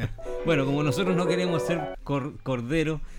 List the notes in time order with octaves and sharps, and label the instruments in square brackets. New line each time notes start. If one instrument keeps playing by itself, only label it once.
[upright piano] E5
[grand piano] F#4 [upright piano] B4 D5
[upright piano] B4
[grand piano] F#3
[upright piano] A#4
[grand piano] F#3 [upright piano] B4
[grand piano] C#4 [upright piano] B4
[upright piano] B4
[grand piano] F#4 [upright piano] A#4 C#5
[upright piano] B4
[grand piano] F#3 [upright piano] A#4 C#5
[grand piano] F#3 [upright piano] B4 D5
[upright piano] D5
[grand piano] C#4 [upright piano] C#5 E5
[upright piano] F#5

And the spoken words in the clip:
bueno, como nosotros no queremos ser cordero,